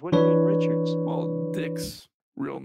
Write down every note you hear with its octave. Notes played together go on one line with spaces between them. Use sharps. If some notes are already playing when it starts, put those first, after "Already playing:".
E3 D4 B4 C#5